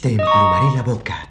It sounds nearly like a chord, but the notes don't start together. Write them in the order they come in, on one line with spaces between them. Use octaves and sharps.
D#5 D#6 C#6 A#5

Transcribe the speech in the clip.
Te emplumaré la boca.